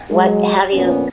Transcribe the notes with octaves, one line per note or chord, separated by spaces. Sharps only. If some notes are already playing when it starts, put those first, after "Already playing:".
F#3 G#3
F2 A#2 B3 C#4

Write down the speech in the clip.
What? How do you